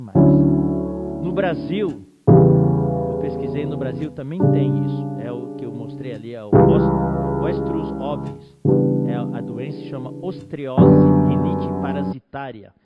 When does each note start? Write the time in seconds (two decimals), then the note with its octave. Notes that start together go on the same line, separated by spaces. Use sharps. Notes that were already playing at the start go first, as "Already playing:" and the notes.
0.15 D2 D3 F#3 C#4 E4
2.27 E2 C#3 E3 G3
4.40 C#3 G3 D4
6.53 C#2 C#3 E3 G3
8.65 C#3 E3 G3 B3 D4
10.78 F#2 D3 G3 B3